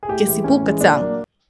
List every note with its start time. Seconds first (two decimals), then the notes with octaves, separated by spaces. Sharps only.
0.03 G#4
0.09 A2 G4
0.27 E3 G#3
0.44 A2 C#4
0.63 E3 G#3
0.81 A#2 D4
0.99 F#3 A#3